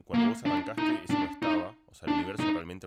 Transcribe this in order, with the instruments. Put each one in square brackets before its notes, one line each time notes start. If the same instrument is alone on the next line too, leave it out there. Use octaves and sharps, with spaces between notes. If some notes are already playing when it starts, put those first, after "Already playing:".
[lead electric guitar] A#3
D4
D#4
D4
D#4
D4
D#4